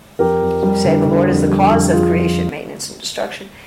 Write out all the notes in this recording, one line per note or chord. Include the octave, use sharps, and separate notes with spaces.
F2 G4 A#4
F2
G3
D3
D3
F2
G3
F2
F3 F4 G#4
F3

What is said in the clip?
We say the Lord is the cause of creation, maintenance, and destruction.